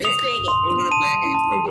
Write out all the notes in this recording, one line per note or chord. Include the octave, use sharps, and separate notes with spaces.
D#6 F7
C6
A5 D#7
A5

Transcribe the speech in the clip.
Let's play a game. We're gonna play a game. Oh.